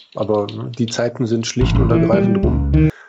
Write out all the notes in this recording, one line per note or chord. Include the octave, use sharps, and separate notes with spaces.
A1
A1
E3
G3
C#2
D#3